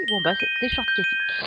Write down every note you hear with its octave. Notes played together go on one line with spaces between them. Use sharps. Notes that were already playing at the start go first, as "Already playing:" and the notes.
Already playing: A#6
G7
G6
D#7
A#6
G7
G6
D#7
G#6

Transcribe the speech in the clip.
Bon bah des short kaki.